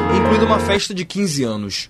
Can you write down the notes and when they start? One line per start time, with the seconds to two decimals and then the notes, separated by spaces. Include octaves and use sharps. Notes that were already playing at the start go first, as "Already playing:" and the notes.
Already playing: F2 D#3 A#3 G#4
0.09 A#4
0.25 C5